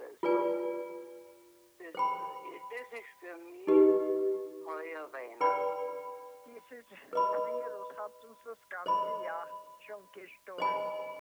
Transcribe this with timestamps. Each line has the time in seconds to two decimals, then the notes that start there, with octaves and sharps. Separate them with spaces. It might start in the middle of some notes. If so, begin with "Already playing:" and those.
0.23 F4 B4 D5 G#5
1.95 C5 G5 B5
3.67 D#4 G4 B4 D#5
5.41 B4 D5 G5 B5
7.13 B4 D#5 B5
8.86 C5 D#5 B5
10.58 C5 D#5 G#5 B5